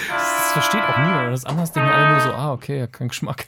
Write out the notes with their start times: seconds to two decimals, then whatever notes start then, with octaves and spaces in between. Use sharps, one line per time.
0.11 D4 E4 F4
1.77 A3 D#4